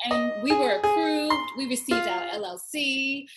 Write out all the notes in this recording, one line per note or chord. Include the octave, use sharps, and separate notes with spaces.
D#5
G#4
G#4
C6
F4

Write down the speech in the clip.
And we were approved. We received our LLC.